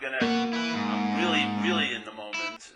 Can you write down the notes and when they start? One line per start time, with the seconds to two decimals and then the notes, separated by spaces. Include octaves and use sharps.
0.21 A#3 B3 F#4
0.53 E4 B4
0.74 G#2
2.34 E4